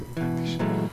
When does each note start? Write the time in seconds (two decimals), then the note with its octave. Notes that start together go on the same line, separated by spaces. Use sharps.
0.17 B2 E3
0.59 A#2 E3 F#3 G#3 A3